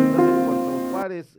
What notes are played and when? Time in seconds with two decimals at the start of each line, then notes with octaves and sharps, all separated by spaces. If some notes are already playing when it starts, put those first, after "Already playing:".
Already playing: D#3 C4
0.18 F4